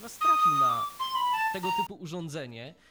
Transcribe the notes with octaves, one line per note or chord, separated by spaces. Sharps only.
D#6
D#6
D#6
D6
C6
B5
A5
A#5